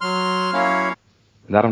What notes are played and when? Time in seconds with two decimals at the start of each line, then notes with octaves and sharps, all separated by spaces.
0.01 F#3 C6 F6
0.53 F#3 A#3 C#4 E4 C#5 F5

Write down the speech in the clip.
Daarom